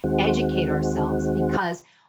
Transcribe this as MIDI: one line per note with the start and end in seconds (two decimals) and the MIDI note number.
0.04 1.56 39
0.04 1.56 51
0.04 1.56 56
0.04 1.56 60
0.04 1.56 66